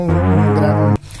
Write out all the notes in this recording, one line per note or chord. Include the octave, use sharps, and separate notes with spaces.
F2
F#2
G#2